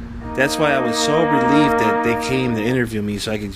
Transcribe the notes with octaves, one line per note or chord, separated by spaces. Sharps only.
A#3 D#4